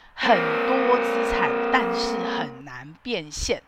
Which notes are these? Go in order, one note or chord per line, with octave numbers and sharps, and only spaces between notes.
A#3 C4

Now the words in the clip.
很多资产，但是很难变现。